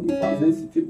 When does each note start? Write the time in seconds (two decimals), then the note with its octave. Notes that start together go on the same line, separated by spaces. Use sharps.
0.09 C#4
0.22 G3 E5